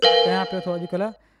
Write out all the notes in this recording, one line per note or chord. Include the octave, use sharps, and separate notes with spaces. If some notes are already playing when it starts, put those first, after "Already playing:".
A#4 B4 F5 G#5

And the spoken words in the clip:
कयां पियो थो अॼुकल्ह